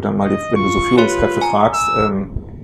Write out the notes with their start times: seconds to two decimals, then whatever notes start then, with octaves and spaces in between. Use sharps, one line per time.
0.19 D#5
0.56 F4 C#6
0.98 G4 B4 C#5 C6
1.41 G#5 A#5
1.73 E6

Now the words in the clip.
dann mal, die, wenn du so Führungskräfte fragst, ähm,